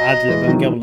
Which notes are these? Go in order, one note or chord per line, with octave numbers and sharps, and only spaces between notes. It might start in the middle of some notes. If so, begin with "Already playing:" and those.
Already playing: F#3 D#5
E3 G#3
D#3 F#3